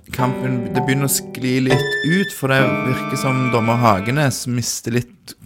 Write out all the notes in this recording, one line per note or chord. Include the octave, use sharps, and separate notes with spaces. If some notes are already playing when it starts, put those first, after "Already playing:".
B2 F#3 G3 A5
D#3 F#5 A5
D3 F4 G#4 B5 A6
D3 D#3 G#3 A3 D#5 D6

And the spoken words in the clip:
kampen det begynner å skli litt ut, for det virker som dommer Hagenes mister litt